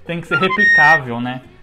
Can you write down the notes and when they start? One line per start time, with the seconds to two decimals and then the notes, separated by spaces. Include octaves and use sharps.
0.32 F6
0.40 E6
0.49 C6
0.58 A#6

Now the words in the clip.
tem que ser replicável, né?